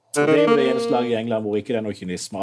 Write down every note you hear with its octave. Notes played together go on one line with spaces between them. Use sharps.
D3
D#3
D4
A#3
A#3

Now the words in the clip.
Det er jo det eneste laget i England hvor ikke det er noe kynisme.